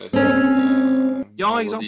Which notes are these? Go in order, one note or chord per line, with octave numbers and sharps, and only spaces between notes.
C4 C#4